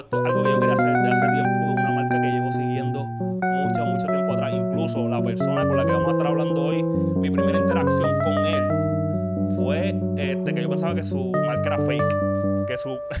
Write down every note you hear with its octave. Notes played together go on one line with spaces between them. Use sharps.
B2 B4
C5
G3
C5
B2
C5
B2 F5
F#5
G3
F#5
B2 F5
F#5
G3 G5
B2
G5
B2
B2 G5
B2
B2
A#2
A#2
F#3
F#3 F#5
A#2
F5
F#3
F#3 E5
A#2
F#3
A#2
A#2
F#3
C#3 E5
D5
F#2
C#5
E3
C5
E3
E3
E3
E3
F#2
F#2
G3 C#5
C#5
F#2
B4
C#3
C5
G2 D#5
E5
G2
D#5
G2
D#5
D#3 E5
G2
F#3
G2
F#3
G2
F#3
F#3
D#3
F#3
G2
F#3
D3 D#5
G2
D5
D3
G2 D5
G2
G2